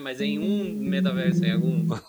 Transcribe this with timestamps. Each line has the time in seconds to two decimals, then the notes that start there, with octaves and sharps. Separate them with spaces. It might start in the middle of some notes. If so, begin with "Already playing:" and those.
0.20 G#3
0.42 G#3
0.87 F#3
1.09 F#3
1.17 F3
1.24 E3
1.32 F3
1.53 E3